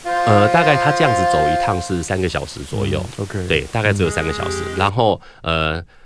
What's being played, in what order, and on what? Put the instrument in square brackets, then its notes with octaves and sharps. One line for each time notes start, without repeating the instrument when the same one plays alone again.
[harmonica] F4 C5
[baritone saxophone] G#3
[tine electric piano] F2 [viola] G4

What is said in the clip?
呃，大概他这样子走一趟是三个小时左右。嗯、OK，对，大概只有三个小时。嗯、然后呃，